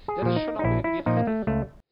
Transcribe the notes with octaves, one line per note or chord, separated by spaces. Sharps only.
G#4
A#2 F3
D#4
D#4
A#1 E4
E4
A#2 F3 D#4
A#3
A3
C#2 A3